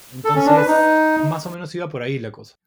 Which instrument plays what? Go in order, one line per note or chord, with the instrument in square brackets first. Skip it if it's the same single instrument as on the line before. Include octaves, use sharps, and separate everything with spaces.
[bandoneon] A4
C#4
D4
B4
D#4